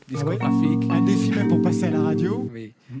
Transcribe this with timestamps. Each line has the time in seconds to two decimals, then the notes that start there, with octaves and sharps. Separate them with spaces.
0.15 A#2
0.40 F#3 A#3 C#4
0.65 A#2
0.90 F#3 A#3 C#4
1.15 A2
1.40 F#3 A#3 D#4 G4
1.65 A2
1.89 F#3 A#3 D#4 G4
2.15 A2